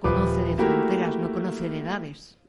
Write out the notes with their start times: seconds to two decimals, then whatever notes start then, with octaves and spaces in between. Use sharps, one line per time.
0.04 D#1 F3 G3 B4 D6
0.58 A3 A#3 E4 F#4 G4 A#4